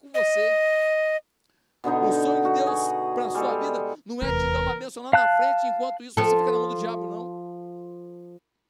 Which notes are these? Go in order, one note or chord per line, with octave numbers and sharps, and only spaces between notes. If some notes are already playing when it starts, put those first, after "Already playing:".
D#5
B2 D3 B3 D#4
F#4
G#4
G3 G#3 A4
F1 E2 A#4 B4
F5 A5 F#6
F3 A4